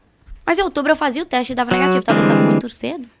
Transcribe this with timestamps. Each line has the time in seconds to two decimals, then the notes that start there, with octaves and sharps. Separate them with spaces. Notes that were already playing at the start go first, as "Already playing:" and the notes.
1.71 F#3 F#4
2.09 D3 E3 G3 G#3 C4